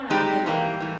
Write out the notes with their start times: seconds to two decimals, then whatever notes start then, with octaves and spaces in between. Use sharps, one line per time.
0.10 G#3 C4 D#4 G4
0.46 E3 G3 A#3
0.81 A2 E3